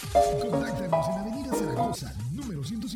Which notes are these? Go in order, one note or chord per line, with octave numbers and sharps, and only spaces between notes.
G#4 D5 F5
A#3 C#4 C#5
E5 G5 G#5 B5
G#3 D#4 F4 A#4 B4
B3 F5 B5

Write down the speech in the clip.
Contáctanos en Avenida Zaragoza, número